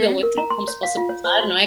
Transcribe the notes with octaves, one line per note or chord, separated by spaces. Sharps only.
A#4
A#5
C6
C#5
F5
F4
C#5
C5
F#4